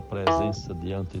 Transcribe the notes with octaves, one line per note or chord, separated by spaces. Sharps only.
E3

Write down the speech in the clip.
presença diante